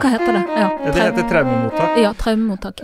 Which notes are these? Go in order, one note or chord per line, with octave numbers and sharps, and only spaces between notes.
F4
D#4
C#4
A#3
C4
D#4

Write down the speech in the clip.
hva heter det? Ja, Ja, Det heter traumemottak. ja traumemottak.